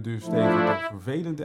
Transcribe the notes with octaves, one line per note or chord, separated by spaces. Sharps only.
F3 A3 D4 E4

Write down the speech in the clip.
dus tegen de vervelende